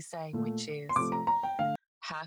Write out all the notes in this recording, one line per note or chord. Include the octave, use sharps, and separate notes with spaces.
A#2 A3
C6
C3 F3 A3 D6
A#5
A#5
G5
D3 A3 F5